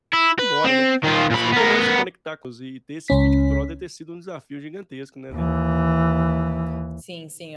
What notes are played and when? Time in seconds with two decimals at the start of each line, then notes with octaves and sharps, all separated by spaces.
0.13 E4
0.39 B4
0.65 C4
1.04 D#3 F4
1.31 A#2 B5
1.54 B3 A#4
3.08 C#2 C#4 B6
5.33 D#2 E3